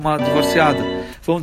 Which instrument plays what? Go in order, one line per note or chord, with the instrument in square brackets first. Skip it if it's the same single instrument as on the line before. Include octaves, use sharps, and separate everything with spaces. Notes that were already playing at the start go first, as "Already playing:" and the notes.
[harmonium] F#2 [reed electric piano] B3 [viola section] C#4 A5 B5 [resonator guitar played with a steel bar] G4 D5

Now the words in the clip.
uma divorciada. Vamos